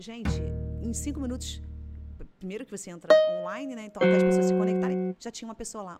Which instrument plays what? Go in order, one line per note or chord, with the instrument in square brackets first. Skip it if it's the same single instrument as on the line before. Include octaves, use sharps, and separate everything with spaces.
[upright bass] D1 D#3
[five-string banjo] D#5
[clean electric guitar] F#3 F#4 C5